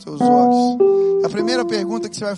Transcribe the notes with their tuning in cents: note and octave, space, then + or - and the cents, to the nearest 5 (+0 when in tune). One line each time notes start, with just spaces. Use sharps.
B3 -15
G4 +5
F4 -30